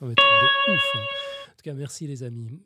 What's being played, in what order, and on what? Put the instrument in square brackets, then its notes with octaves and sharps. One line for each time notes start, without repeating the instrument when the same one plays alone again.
[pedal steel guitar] C#5